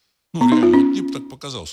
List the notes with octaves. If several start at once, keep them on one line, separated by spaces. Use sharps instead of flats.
B3
D#4
F4
C#4